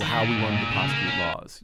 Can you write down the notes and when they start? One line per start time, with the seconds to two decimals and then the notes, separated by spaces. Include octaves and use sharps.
0.02 D#3
0.19 A#2
0.36 G#2
0.54 A#2
0.72 C#3
0.89 A#3
1.06 C#4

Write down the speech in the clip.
how we wanted to prosecute laws.